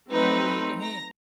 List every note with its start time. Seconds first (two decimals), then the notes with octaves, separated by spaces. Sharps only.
0.12 F#3 A3 C4 D#4 B4
0.79 A#5 A#6